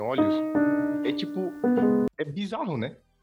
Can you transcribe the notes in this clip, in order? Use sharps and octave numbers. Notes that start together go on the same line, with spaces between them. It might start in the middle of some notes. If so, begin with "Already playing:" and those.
D#4
D4
B3
B3
G#3